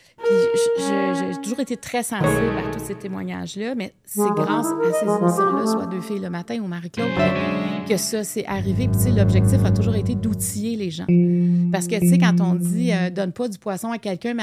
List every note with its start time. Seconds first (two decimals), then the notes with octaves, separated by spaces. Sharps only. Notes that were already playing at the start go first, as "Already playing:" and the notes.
0.20 A#4
0.78 C#4
2.21 B1 D#3 G#3 A3 C#5
4.16 G#3
4.36 D#3
4.47 D#4
4.63 E4
4.78 A#4
4.92 D#5
5.06 G#3
5.20 F3
5.36 G4
5.51 C#4
5.63 A3
6.98 C#2 B2 F#3 C#4 C5
7.17 F#2 D3 F#3 D4 F#4 E5
7.36 G#3
8.53 G#1 F#2
11.09 F3
12.02 F3